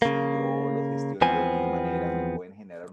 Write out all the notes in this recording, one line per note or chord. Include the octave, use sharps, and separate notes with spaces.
C#3 A#3
E2 F3 B3 C4 G#5